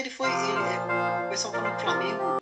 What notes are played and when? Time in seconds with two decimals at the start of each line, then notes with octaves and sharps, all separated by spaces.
0.23 C3 F3 C5 F5
0.55 A#2 F3 C5 F5
0.88 A#2 F3 C5 F5
1.21 A#2 F3
1.53 A#2 F3 A#4 D5
1.64 C5 F5
1.86 C3 F3 F4 A#4
2.19 C3 F3 G4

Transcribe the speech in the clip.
ele foi. ele- é, o pessoal falando que o Flamengo